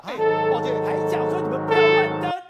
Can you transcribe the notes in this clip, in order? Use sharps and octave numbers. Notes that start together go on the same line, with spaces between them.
G#2 D#3 F#3 A4
A4
A4